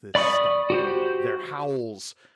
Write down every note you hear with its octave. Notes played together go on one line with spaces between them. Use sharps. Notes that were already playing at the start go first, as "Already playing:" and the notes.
D5 B5 C#6 D#6
F#4 G4 C5